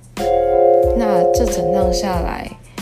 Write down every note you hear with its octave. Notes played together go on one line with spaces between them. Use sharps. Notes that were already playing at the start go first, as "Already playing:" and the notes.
F4 G#4 C5 C#5 F5 F#5